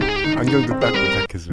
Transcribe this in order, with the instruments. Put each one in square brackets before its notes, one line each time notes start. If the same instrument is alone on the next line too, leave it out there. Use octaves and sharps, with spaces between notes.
[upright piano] G#2 [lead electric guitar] G4
[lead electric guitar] G#4
G4
[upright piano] D#3 [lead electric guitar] D#4
[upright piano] G#2 [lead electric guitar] D#4
[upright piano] C4
[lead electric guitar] G#4
[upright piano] G3 [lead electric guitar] A#4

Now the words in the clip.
안경도 닦고 자켓을.